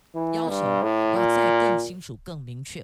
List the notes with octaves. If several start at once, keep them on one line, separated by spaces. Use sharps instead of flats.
E3
G2
A2
A#2